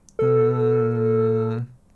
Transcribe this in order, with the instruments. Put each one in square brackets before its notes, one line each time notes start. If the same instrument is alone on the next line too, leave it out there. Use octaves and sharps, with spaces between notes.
[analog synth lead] A4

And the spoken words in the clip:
Mm,